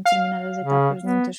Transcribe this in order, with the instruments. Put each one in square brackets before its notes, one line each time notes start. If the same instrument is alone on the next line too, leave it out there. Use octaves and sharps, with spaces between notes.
[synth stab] F5
[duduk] C#3
B3